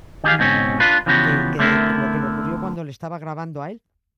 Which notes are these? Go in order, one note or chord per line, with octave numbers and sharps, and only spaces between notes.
D#3 D#4 G4 G#4 F5
G#2 B2 C4 C#4
D4 F4 B4
C#3 E3 F3 B3 F#4 G4
D3 A3 B3 C4 E4 A#4